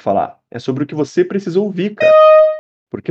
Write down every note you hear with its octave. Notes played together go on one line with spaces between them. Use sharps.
D#5